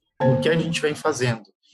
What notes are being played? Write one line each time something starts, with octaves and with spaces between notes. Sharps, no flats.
D3 A#3 B3 C5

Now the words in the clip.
no que a gente vem fazendo.